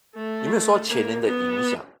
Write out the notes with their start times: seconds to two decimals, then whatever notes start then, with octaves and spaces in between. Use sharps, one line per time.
0.15 A3
0.89 A#3
1.25 B3